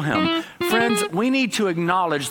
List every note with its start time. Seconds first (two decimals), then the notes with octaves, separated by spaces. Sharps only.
0.15 D#4
0.25 E4
0.61 F4
0.71 F#4
0.80 G4
0.89 G#4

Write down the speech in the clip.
him. Friends, we need to acknowledge